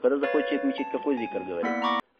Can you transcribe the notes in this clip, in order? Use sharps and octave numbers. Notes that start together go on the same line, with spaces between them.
B4 C#5 F5 A6
A5
G#5
A#3 B3 E4 D5 F#5 B6
A#5 B5 C#6 D6 A#6